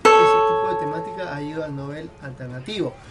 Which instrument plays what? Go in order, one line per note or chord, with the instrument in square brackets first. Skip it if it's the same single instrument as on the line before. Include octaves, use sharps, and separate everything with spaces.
[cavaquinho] A4 C#5